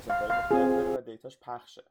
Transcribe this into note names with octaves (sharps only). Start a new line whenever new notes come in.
F5
F5
C4 F4 G#4